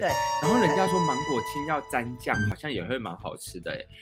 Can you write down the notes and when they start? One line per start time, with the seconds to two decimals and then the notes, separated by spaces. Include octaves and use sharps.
0.09 C#4 D5 A#5
0.43 D#4 A4 B5
2.33 G#2 A3 G6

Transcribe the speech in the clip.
对然后人家说芒果青要沾酱，好像也会蛮好吃的，